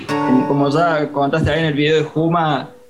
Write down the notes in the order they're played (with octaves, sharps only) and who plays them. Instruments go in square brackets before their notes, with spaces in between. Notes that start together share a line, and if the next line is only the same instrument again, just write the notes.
[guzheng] D3 C#5 A#5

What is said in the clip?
Como, como, ya contaste ahí en el video de Juma,